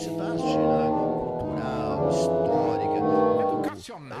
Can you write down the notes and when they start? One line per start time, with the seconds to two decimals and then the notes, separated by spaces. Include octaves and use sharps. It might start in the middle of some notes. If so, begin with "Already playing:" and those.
Already playing: G#2 E3
0.37 D#2 D#3 C4
0.89 E2 B2 D4
1.41 D2 D3 D#4
1.88 C#4
1.94 F2 C#3 E3 D4
2.45 G#2 D#3 A#3
2.97 G2 D#3 A3
3.53 D3